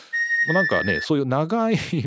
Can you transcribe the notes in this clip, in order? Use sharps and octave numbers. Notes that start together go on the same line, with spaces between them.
A#6
A6
A6